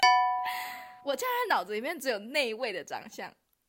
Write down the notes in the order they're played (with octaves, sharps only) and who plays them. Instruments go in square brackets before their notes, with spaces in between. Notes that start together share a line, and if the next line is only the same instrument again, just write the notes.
[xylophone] F#5 B5 A6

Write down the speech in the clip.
我现在脑子里面只有那一位的长相。